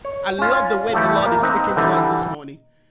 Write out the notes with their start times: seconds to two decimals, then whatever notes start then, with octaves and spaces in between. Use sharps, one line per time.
0.05 C#5
0.39 C#4 F4
0.93 E3 A3 G4 A4
1.26 A#3
1.42 C4 D#4 B4
1.76 D3 E3 G3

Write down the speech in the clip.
I love the way the Lord is speaking to us this morning.